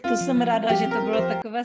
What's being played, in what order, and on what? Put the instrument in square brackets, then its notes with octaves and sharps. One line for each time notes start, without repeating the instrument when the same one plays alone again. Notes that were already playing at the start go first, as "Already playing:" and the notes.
[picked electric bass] C4 [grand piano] F4
[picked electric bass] F3
F3
C4
[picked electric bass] F3 [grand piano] G4
[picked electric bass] C4 [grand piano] A#4
[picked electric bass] C4
[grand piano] C5
[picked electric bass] F3